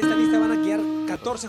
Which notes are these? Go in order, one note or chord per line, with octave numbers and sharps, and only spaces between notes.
D#4